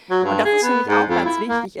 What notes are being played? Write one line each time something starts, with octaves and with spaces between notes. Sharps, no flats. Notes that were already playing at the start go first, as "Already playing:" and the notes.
F#3
G2
G#4
B3
G#2
F2
E4
A#3